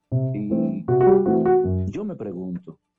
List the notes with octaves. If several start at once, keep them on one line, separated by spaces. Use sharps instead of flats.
C3
E3 A3 C4
C3 F#4
F#4
G3 G4
E3 A3 C4 F#4
F#4
F#2